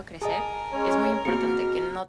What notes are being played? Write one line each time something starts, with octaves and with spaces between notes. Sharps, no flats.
G#4 A#4 D#5 G#5 A5 D#6
G#3 C#4 C#5
B2 A#3 C4 F#4 G#4 F6 C#7